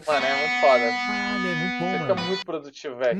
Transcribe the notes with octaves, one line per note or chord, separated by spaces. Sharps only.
C#4
B3
B4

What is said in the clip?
Mano, é muito foda. Caralho, é muito bom, Você mano. fica muito produtivo, velho.